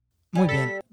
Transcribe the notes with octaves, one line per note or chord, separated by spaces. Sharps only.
G3 G#5
A4 B6